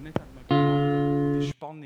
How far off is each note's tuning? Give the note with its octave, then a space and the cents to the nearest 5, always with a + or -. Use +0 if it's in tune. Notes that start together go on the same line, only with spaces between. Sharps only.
D3 -40 F4 +10